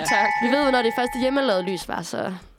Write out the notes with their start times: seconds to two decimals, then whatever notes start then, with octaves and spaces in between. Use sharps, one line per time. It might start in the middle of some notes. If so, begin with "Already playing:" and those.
0.07 G#5 A5 B5 A6 B6 C#7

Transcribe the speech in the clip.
Jo, tak. vi ved, hvornår det første hjemmelavede lys var, så...